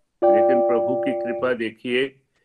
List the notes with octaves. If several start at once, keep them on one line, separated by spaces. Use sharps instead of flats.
F4 D5 G5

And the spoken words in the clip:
लेकिन प्रभु की कृपा देखिए